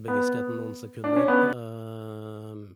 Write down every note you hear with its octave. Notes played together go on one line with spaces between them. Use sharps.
B3
D4
C#4
B3